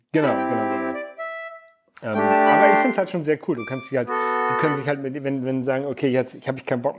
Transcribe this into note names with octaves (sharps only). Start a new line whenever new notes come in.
A5
C4 E4 G4 B5
G5
C5
D5
E5
A3 D4 G4 G5
A5
B5
C6
D6
B3 F#4 A4
B5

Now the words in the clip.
Genau, genau, genau. Ähm, aber ich finde es halt schon sehr cool. Du kannst sie halt, die können sich halt mit, wenn, wenn sagen, okay, jetzt ich habe ich keinen Bock